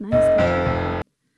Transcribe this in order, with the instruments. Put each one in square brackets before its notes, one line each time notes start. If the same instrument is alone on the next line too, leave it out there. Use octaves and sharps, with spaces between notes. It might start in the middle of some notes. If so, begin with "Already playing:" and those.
[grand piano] F1 [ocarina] D#5
[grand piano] F2 F3
F1